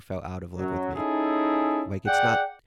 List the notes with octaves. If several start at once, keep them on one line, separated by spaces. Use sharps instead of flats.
F#2 F#3
C#4 D#4 E4 G#4 A4
G#4 D5 F#5 G5